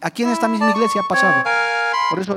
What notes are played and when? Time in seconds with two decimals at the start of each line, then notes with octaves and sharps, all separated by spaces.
0.25 E4
0.61 D5 A5
0.74 C#6
1.13 C4 C#5
1.45 A#4 F5 G#5
1.93 B5 C6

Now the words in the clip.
Aquí en esta misma iglesia ha pasado. Por eso